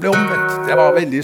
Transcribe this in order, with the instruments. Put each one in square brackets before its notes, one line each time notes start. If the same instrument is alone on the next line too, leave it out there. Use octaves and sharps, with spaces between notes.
[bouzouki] D#3 F#3
[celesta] C5